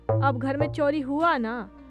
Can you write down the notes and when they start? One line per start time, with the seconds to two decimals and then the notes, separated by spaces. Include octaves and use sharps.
0.09 A2
0.60 A#2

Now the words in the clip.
अब घर में चोरी हुआ ना,